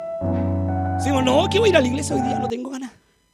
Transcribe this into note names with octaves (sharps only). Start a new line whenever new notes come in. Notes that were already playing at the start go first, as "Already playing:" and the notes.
Already playing: E5
F#2 E3 B3
F#5
F#5
G5
F#2 D3 A3 A5
G5
A5
B2 A3 G5
F#5
G5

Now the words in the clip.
Decimos, no, que voy a ir a la iglesia hoy día, no tengo ganas.